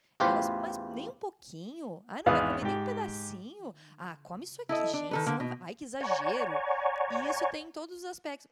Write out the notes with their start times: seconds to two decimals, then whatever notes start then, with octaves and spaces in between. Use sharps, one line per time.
0.20 A1 E2 F4 G4 B4 C5
2.26 G#1 E2 B4 F5 D#6
2.62 G#2 G4
4.69 E4 A4 D#5
4.94 D4
5.11 D#3 A4 B4
5.26 D3 A#3
5.40 B2
6.01 C#5 D5 F#5 G#5 A#5 C#6